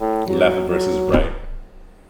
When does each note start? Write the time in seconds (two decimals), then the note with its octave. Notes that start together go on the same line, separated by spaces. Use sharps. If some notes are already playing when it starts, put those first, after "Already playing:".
Already playing: A2
0.27 F#3
0.69 F#3